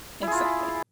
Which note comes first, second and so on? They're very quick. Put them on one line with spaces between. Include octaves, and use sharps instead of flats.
E4 G#4 F4